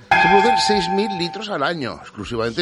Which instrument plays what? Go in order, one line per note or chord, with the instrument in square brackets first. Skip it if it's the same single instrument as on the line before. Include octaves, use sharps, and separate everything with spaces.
[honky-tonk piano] G5 A5 G#6 C7 D#7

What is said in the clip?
Se producen 6.000 litros al año, exclusivamente.